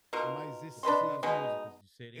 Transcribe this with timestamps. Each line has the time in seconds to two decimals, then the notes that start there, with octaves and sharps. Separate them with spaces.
0.13 B2 D#4 F4 A#4
0.83 D4 B4 D#5 C6
1.23 B2 G#3 B3 D#4